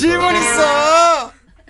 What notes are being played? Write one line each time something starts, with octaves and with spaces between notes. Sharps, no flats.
F4
G#3
A#3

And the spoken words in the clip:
질문 있어.